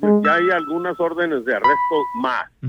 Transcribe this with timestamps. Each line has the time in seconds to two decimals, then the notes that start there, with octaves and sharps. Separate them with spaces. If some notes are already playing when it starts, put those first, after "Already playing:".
0.03 G#3
0.25 E6
1.64 B5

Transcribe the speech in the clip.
ya hay algunas órdenes de arresto más.